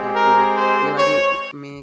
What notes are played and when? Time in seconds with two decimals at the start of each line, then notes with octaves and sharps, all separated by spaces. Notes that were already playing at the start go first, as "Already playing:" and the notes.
Already playing: G#3 C4 G4
0.14 A#4
0.55 C5
0.97 C#5